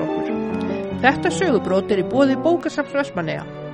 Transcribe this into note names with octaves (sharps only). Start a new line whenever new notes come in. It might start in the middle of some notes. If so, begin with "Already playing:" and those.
Already playing: D#4
G4
A3
F#2
G3
F#2
D#3
E3
C4
F#4
G3
B2
C4